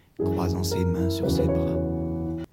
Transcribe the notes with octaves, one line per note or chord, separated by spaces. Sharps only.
F#2 E3 G#4
A#4
E4
E2 C#3 F#3 B4
B4
C#5
C#5
E3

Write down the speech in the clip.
croisant ses mains sur ses bras.